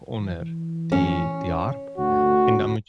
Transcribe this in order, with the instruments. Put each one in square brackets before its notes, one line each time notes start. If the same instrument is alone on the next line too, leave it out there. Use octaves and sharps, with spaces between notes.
[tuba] E3
[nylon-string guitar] C#4
[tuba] D2 [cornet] F#4